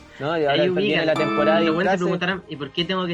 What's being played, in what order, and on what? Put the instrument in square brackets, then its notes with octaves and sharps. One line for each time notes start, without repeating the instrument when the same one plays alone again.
[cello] G#3 [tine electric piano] E4 [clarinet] A4 [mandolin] D6